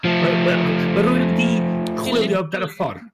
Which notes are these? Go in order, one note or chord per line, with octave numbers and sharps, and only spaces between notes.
F3 A3